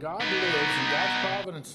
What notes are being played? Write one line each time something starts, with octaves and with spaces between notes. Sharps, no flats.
B3 D#4